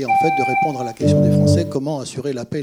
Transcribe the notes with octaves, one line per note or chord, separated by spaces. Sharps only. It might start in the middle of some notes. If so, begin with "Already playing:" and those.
G5
G2 D3 G3